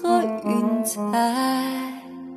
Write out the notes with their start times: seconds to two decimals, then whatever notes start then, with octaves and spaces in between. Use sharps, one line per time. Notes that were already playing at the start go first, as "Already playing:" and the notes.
0.08 A#3
0.19 A3
0.44 G#3
0.61 G#3
0.68 A3
0.94 G#3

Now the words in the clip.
云彩。